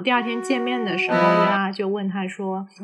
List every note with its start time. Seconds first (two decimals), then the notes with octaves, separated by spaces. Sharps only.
0.16 F#4
1.09 F3 B3 E4 D#5 A5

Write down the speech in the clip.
第二天见面的时候，莉拉就问他说